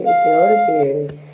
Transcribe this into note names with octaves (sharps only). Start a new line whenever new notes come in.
F5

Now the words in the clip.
el peor, que